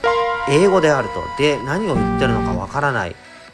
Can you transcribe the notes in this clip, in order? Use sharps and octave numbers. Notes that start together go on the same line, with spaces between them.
A#4 F5 B5 C6
A#1 F#3 A#3 G4